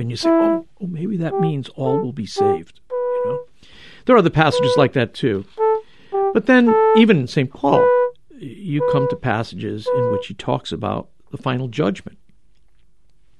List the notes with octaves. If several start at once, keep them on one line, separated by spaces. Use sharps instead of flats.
E4
G4
A4
G4
B4
B4
A4
G4
A4
B4
B4
B4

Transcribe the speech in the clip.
And you say, oh, oh, maybe that means all will be saved. You know, there are other passages like that too. But then, even in Saint Paul, you come to passages in which he talks about the final judgment.